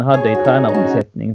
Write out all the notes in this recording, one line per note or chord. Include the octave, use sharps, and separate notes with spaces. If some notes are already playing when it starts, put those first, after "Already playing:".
G#4 C#5
F#4
D#4 G#4
D#4
C#4 F#4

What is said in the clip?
hade i tränaromsättning